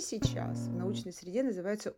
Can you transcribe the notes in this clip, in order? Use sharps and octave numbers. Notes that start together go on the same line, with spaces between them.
A#2 C#4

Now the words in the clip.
сейчас в научной среде, называется